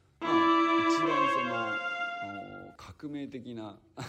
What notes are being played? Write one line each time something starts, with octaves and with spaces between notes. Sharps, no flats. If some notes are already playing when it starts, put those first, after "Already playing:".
E4 D5
C5 C#5
F5